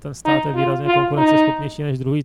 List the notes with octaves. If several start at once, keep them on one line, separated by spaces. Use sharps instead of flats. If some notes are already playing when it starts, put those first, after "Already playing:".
D#4
F4
F4
D#4